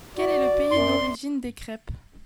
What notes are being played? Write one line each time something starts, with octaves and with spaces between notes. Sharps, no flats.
F#4 D5
F#2 C6